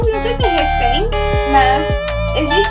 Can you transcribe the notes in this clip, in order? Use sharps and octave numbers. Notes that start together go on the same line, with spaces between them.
C#4
F5 G5
G#4 D5
A5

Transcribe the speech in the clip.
não sei se é refém, mas existe,